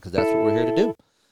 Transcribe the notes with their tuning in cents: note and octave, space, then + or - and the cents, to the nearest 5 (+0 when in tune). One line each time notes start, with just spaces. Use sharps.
E4 +0 A4 +0